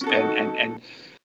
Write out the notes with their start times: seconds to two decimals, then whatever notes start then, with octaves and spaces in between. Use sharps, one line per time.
0.01 C#4
0.04 F#4
0.07 A4
0.09 D#4